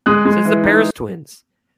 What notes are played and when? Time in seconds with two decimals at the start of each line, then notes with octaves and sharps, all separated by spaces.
0.06 G#3 D#6 F#6
0.25 G#3
0.45 E3
0.64 D#4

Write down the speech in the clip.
since the Paris twins.